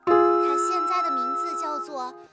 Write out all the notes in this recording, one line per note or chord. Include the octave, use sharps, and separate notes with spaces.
F4 G#4 E6